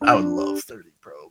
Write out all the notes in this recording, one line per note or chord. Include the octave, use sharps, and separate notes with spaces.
D4
G4